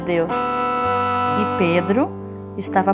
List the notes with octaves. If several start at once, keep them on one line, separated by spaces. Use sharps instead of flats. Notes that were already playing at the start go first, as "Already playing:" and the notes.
B3 E6